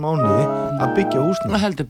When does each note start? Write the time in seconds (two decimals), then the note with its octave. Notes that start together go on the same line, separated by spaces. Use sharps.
0.18 C#3 G#3 D#4 D#5
0.49 E5
0.78 A#2 G#3 D#4 G5
1.08 E5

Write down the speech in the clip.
mánuði að byggja húsnæði.